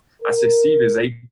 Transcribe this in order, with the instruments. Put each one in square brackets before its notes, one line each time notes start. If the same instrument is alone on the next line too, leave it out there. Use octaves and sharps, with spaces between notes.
[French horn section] A#4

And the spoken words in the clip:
acessíveis aí